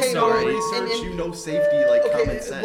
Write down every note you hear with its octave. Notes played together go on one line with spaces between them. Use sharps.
A4 A#5 C#6
D5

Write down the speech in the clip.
okay, no sorry. research, And- and- you know safety, like Okay, common sense.